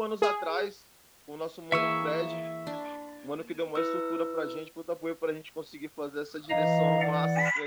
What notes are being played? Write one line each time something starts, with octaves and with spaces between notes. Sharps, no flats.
G#4
E3 A#3 G#4 E5 C#6 E6
D4
E4 B4 E6
E3 D#5 F5 A#5
D5 F#5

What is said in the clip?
anos atrás, com o nosso mano Fred, o mano que deu uma estrutura pra gente, muito apoio pra gente conseguir fazer essa direção massa, pra